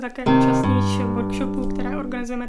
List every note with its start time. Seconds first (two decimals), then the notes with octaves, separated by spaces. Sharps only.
0.26 C3 D#3
0.63 G2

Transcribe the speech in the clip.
také účastníš workshopů, které organizujeme